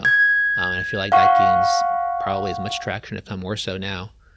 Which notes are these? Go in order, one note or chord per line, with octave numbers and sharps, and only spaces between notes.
G#6
F5 F#5 C#6